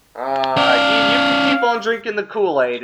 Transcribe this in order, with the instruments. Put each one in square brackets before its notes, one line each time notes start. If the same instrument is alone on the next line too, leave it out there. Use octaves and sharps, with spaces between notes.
[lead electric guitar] C#4 D5 [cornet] F5